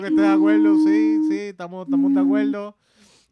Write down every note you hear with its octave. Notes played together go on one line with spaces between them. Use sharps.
D#4
C#4